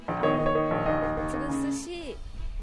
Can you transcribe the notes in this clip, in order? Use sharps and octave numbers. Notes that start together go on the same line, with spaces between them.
A#1
D#3 C#5
D#3 D#5
C#5
D#3
A#1
D#2 D#5
D#2
D#2
D#2
C#3